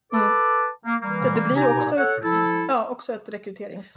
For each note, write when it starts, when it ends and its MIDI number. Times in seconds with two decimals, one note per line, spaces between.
0.12 0.68 69
0.12 0.68 71
0.12 0.68 81
0.12 0.68 83
0.12 0.68 86
0.85 0.96 58
1.02 1.51 52
1.02 1.51 55
1.02 1.51 58
1.56 1.88 63
1.56 1.88 67
1.56 1.88 80
1.56 1.88 82
1.97 2.16 69
1.97 2.16 73
1.97 2.16 78
2.23 2.66 53
2.23 2.66 64
2.23 2.66 69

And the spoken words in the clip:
Mm. Så det blir också bara- ett- Precis. Ja, också ett rekryterings...